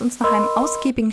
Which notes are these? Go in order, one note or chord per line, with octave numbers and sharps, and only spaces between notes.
A#4 D#5 B5 C6 E6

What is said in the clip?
uns nach einem ausgiebigen